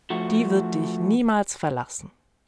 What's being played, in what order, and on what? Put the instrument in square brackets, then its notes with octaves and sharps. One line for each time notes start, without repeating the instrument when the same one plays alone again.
[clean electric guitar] F3 A3 F#4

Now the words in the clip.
die wird dich niemals verlassen.